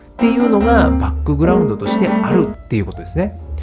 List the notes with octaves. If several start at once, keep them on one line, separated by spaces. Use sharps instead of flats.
A#3 C4
C4 D4
A#3 C4
G#3 A#3
G3 A3
G3 A3
G#3 A#3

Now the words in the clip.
っていうのがバックグラウンドとしてあるっていうことですね。